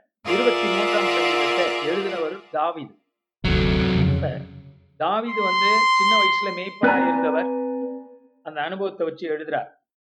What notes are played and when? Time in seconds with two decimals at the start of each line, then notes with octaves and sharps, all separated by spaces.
0.24 F4 G#4 A#4 D5 E5 F#5
3.45 F#1 D2 C3 F#3 A4
3.95 F2 C#3
5.30 C6
6.83 C4 B4 D5 G#5 A#5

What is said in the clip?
இருபத்தி மூன்றாம் சங்கீதத்தை எழுதினவர் தாவிது. இப்ப தாவிது வந்து சின்ன வயசுல மேய்ப்பனா இருந்தவர். அந்த அனுபவத்தை வச்சு எழுதுறார்.